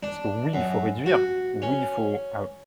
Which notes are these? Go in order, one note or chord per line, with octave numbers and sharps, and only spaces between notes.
D4
F#2
F#4
C#4